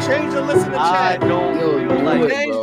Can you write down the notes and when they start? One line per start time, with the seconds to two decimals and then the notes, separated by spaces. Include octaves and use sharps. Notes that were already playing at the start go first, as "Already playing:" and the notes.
Already playing: A1 G2 D3 G3 E4
0.53 D2 C3 G3 F#4
1.21 D2 C3 G3 E4
1.90 B1 B2 F#3 C4
2.12 B3